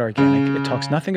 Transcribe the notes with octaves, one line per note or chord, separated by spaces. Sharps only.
C#3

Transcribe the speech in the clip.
organic. It talks nothing